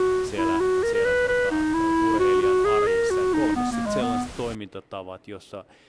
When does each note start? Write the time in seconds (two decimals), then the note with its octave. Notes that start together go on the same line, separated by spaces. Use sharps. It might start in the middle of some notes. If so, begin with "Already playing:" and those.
Already playing: F#4
0.38 E4
0.60 F#4
0.83 A#4
0.95 A#4
1.05 B4
1.28 B4
1.51 D#4
1.74 E4
2.20 F#4
2.42 F#4
2.65 G#4
2.87 A#4
3.10 F#4
3.33 D#4
3.56 B3
3.72 A#3
3.86 G#3
4.02 B3